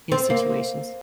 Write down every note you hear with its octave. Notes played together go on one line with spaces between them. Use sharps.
C4
A#3